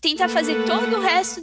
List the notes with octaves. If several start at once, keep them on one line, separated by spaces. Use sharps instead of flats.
A3 A#3 A4 B4 F#5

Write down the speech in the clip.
tentar fazer todo o resto